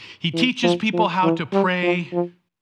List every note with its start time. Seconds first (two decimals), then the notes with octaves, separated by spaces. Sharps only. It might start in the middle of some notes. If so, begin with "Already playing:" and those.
0.34 E3
0.64 F3
0.93 F3
1.23 E3
1.53 G3
1.83 F3
2.12 F3